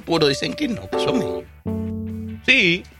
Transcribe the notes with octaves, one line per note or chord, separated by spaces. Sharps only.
D5
C4 F#4 G4 A4 D5
F#2 A3